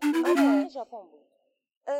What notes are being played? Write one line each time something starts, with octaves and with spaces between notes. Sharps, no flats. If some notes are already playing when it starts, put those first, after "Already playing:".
D4
E4
F4
C#4